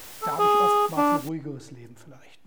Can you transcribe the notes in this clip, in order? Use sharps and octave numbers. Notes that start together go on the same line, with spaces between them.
A4
G#4
D4